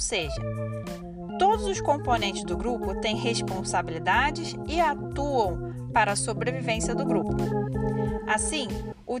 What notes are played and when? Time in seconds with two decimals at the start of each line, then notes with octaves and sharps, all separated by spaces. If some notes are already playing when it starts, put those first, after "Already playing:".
0.19 F5
0.28 E5
0.37 A2 D5
0.83 F3
1.29 G#3 F5
1.52 B4
1.75 A2 A4
1.98 G#4
2.12 E4
2.22 G#3 F4
2.45 F4
2.67 G#3 F4
2.82 G#4
2.91 A4
3.13 B2 F4
3.60 B2
4.06 G#3
4.53 G#3
4.99 B2
5.44 B2
5.90 C3
6.37 E3
6.83 G#3 F4
7.06 E4
7.29 C3 F4
7.45 A4
7.51 G#4
7.75 G#3 A4
8.22 G#3
8.68 B2